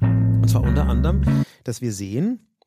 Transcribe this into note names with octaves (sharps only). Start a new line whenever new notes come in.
A1 A2 F3 C4
C#2 C#3 F#3
C#3 A3 C#4